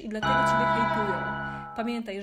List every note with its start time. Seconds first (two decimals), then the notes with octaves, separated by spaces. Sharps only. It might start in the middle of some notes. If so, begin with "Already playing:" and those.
0.23 C#2 E4 G#5 E6 F#6 G6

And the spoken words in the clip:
i dlatego ciebie hejtują. Pamiętaj,